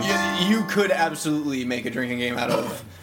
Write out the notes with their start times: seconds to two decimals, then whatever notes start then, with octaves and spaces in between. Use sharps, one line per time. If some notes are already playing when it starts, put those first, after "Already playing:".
Already playing: G2 E3 G3
0.09 D4 F4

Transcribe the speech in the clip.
Y- You could absolutely make a drinking game out of.